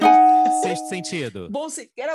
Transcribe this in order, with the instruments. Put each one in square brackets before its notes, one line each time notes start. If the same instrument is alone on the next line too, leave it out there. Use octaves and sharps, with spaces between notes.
[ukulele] D#4 F#5 G#5